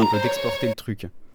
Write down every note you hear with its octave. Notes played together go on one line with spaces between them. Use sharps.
A#5
C5
C#5